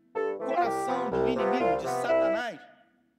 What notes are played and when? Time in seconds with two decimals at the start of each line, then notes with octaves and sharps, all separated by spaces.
0.15 G2 A4
0.40 E3 A3 C4
0.49 E4
0.57 F4
0.63 C2 G4
0.87 C3 F3 B3
1.12 C2
1.36 C3 F3 B3
1.60 C2 F4
1.84 C3 F3 B3
2.08 C2 E4